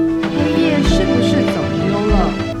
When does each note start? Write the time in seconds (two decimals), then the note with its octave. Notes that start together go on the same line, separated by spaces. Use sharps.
0.14 E2 E3 G3 B4
0.50 A2 E3 G3 D5
0.86 A2 G3 D5
1.22 A2 G3 D5
1.58 E2 D3 G3 E5
1.94 A2 G3